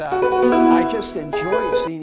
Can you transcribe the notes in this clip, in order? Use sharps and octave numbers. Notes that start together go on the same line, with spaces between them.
F#4
B4
F#4
B3
E4
G#4
B4
B4